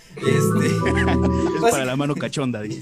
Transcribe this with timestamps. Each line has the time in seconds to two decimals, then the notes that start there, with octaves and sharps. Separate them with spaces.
0.24 A2 E3 F#4 A4
0.52 G4 B4
0.81 E2 B2 F#3 E4 G4